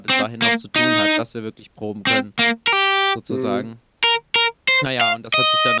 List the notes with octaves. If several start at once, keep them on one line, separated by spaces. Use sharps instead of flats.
C4
A#3
D#4
C4
A#3
A#4
G4
A#4
A#4
C5
F5
D#5